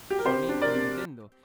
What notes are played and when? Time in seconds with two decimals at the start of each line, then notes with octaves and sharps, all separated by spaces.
0.10 G4
0.19 A#4
0.25 C3 G4 C5
0.49 D4
0.61 A#4 D5
0.73 C3